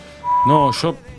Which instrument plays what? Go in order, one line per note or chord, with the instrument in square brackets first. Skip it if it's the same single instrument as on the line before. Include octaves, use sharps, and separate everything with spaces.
[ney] B5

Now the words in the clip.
No, yo